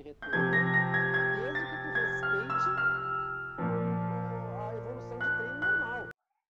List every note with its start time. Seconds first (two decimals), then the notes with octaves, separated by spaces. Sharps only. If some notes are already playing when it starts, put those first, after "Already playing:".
0.22 G6
0.33 C3 F3 G#6
0.53 A#6
0.74 A#6
0.94 G#6
1.14 G#6
1.55 A6
1.95 G#6
2.23 F6
2.50 E6
2.77 F6
3.58 A#2 F3
5.21 F#6
5.62 F#6